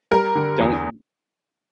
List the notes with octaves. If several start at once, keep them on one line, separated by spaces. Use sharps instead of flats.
G3 A#4
D3
E2